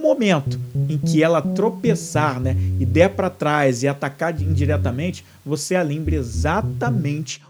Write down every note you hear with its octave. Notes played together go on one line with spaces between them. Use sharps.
B2
C#3
E3
F#3
E3
B2
F#2
F#2
E2
E2
B2
C#3
B2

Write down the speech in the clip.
momento em que ela tropeçar, né, e der para trás e atacar indiretamente, você a lembre exatamente